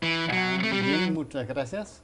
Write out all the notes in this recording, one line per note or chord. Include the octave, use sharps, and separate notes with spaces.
E3
F#3
A3
G3
G3
F#3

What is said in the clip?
Ah, bien, muchas gracias.